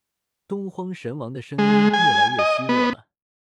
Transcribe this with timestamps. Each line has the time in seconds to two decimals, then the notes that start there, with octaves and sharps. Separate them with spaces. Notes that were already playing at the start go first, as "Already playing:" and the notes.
1.58 G#3
1.94 G#5
2.39 D#5
2.69 B3